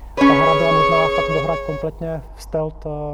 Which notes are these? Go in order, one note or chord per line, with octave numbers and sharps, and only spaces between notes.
C#4 G#4 B4 C#5 C#6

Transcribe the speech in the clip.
ta hra byla možná fakt dohrát kompletně v stealth, eh,